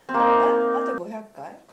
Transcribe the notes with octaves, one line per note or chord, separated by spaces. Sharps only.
C4
A#3
D#4